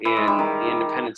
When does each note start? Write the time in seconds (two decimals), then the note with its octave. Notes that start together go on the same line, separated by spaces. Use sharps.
0.05 E3
0.16 G#3
0.28 G3
0.39 D#3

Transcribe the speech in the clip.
in the independent